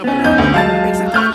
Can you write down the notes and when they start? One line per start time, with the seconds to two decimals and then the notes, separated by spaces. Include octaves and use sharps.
0.04 B3 C#4
0.24 E2 D#4 G6
0.38 D2
0.54 F#3 G#3 F5 A5 A6
1.14 A3 C#6 F6 G6